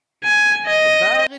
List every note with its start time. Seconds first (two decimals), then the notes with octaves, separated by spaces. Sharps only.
0.24 G#5
0.67 D#5